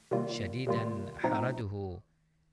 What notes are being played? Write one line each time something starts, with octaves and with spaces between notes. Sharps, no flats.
C3 D#3 G3 A#3 F4
C3 D#3 G3 A#3 F4
A#2 F3 A3 C4 D#4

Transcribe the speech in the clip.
شديدا حرده